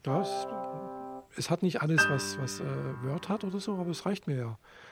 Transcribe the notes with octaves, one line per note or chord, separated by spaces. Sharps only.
C3 G3 C4
G2 D#6 G6 E7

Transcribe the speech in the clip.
Klar, es, es hat nicht alles, was, was äh, Word hat oder so, aber es reicht mir ja.